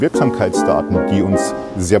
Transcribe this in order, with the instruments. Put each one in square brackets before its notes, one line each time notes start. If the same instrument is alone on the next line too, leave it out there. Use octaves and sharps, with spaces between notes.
[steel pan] A#3 C#4 F#4 A#4
A3 D4 G4 B4
G#3 C4 F4 A#4 C#5
C#4 E4 G4 C5 D#5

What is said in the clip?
Wirksamkeitsdaten, die uns sehr